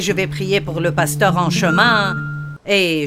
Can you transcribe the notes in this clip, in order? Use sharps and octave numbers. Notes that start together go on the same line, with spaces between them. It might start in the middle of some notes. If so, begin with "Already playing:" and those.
D3
D3
D3
D3
F3
A3
F6
D#6
D3 F6
D3